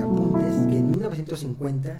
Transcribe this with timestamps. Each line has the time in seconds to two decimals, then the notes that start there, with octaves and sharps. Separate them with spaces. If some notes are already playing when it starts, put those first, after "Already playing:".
Already playing: B2 A3 E4
0.10 F#3
0.34 E4
0.57 B2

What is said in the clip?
apuntes que en 1950